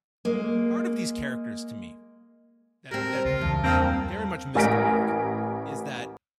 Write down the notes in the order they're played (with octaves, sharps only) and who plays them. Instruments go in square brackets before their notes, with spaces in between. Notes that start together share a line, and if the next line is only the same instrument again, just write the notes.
[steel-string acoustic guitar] G#3 A#3
[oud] G3 C4 [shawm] A#4
[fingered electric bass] C#2 [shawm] F4
[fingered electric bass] E2 [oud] G2
[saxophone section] A#2 A#3 C4 [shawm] A#5
[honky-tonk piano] A1 A#4 G#5 A#6 B6 D7